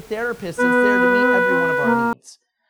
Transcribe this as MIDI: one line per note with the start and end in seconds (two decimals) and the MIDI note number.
0.58 1.41 59
0.58 1.93 71
1.48 1.70 60
1.83 2.11 58